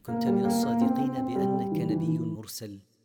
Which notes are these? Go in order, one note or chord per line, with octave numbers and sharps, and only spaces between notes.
A#3
G3
A#3
A#3
C4
C4
C4
G3
G3
E3
E3
E3